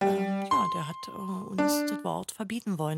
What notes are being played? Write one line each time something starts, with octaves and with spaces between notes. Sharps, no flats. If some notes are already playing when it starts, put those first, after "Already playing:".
G3
C6
D4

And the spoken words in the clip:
Ähm, ja, der hat äh, uns das Wort verbieten wollen.